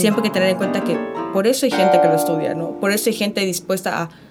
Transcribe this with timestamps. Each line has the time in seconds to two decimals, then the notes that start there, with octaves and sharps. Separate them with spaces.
0.10 C#3 E3 G#3 C5 E5
0.33 A#2 E3
0.60 B3 D4 D#4 G4 D#5
0.78 A#3 E4 G4
0.93 A4 C#5
1.15 F3 E4 A#5
1.71 D4 F4 A#4 F#5 G5